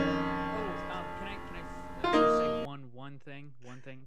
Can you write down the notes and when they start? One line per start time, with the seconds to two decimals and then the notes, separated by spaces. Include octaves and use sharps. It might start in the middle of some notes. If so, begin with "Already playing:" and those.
Already playing: F2 D#3 C#4
2.04 F4
2.13 A#3 D#4